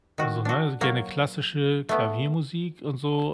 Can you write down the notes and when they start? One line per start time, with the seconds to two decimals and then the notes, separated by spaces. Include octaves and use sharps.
0.18 D#3 F#4
0.45 D4 F#4
0.81 F#3 A#3 C#5
1.89 A3 B3